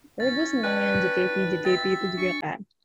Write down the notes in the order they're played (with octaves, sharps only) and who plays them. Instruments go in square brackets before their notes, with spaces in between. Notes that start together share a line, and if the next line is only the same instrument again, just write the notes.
[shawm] C#4 [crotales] A6
[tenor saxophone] B4 [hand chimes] D5 G5 A5
[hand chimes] F#4 G5 [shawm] E5 [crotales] A6
[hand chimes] D4 [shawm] C#6